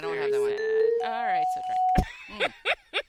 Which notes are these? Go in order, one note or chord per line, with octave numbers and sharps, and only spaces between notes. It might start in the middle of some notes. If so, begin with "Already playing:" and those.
G#4
A4
A#4
F#5
F#5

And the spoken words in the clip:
don't have that one. sad. All right, so drink.